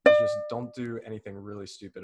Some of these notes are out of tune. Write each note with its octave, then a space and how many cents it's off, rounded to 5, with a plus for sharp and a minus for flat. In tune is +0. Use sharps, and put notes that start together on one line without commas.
D5 +35